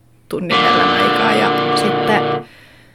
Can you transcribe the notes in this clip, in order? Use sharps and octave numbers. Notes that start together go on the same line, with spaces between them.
A#2 D3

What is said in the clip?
tunnin verran aikaa ja sitten